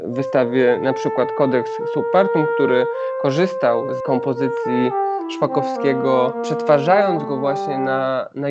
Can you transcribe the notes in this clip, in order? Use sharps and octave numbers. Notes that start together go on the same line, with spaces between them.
C5
A#4
A4
A#4
C5
A#4
A#4
A4
G4
E4
C4
A#3
A#3
G3
A3
G3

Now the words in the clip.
wystawie na przykład Kodeks Subpartum, który korzystał z kompozycji Szpakowskiego, przetwarzając go właśnie na, na